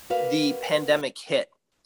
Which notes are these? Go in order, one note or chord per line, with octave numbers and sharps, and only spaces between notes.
A#3 F#4 B4 F5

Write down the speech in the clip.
the pandemic hit,